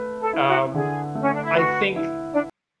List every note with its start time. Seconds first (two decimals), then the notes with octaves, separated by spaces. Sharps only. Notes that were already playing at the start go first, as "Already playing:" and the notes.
Already playing: A3 B4
0.20 A4
0.33 E4
0.47 F#4
0.74 D3 G#4
1.15 A3
1.20 C#4
1.32 D4
1.43 E4
1.56 F#4 B4
1.96 E4
2.33 D4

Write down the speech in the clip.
um, I think